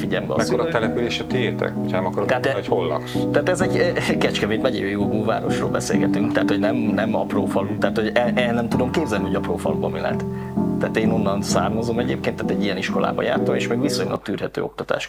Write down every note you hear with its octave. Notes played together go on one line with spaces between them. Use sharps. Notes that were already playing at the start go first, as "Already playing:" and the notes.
Already playing: D2 C3 D#3
D#2 D#3 B3 D#4
D#2 D#3 B3 D#4
B2 G#3 D4
B2 G#3 D4
B2 B3 D#4
B2 B3 D#4
C2 B2 B3 D4
C2 B2 B3 D4
D#2 D#3 G3 B3 D#4
D#2 D#3 G3 B3 D#4
C2 B2 B3
C2 B2 B3
G2 D3 G3 D4
G2 D3 G3 D4
G2 D3 G#3 C4 D#4
G2 D3 G#3 C4 D#4
D#2 D#3 G#3
D#2 D#3 G#3
F2 D3 G3 D4
F2 D3 G3 D4
F2 C3 G3
F2 C3 G3
F2 C3 F3 G#3 D4
F2 C3 F3 G#3 D4
F2 C3 D#3 G3
F2 C3 D#3 G3
G2 F3 B3
G2 F3 B3
B2 G3 B3 D#4
B2 G3 B3 D#4